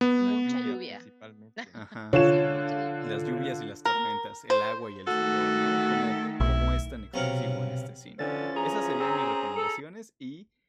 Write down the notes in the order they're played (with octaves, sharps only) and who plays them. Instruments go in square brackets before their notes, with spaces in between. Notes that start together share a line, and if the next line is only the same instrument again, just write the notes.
[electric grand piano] B3
[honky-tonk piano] D3 F4 E7 [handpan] C#5
[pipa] A#4
C5
[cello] D#3 A3 [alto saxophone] F#4 [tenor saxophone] A4
[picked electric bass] B1 [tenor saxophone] E4
[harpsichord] B1 C3 C#4 A#4 F5 F#5
[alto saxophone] D3 [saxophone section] E3 F3 C#4 [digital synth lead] A6
[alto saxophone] G#4 [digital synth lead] A#5
[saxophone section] C4 C#4
A4